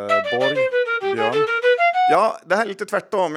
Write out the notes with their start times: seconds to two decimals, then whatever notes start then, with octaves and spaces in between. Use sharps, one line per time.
0.08 E5
0.23 D5
0.39 D5
0.54 C5
0.70 B4
0.85 A#4
1.00 G4
1.16 G#4
1.32 A4
1.46 A#4
1.62 B4
1.77 F5
1.93 F#5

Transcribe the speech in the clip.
eh, Borg, Björn, Ja, det här är lite tvärtom.